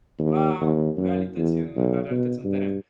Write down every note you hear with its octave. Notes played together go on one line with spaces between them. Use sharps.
D#2
D#2
F#2
E2
B1
B2
G2